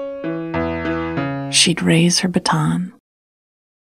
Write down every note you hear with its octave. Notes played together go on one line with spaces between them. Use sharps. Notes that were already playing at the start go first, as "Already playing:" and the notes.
Already playing: C#4
E3
E2
E3
C#3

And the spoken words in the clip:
She'd raise her baton.